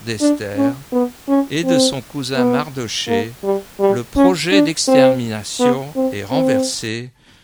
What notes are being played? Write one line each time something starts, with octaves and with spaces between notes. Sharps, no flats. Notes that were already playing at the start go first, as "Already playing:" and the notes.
D4
C#4
B3
C#4
C4
B3
A#3
G3
G3
C#4
D4
C4
B3
C4
C4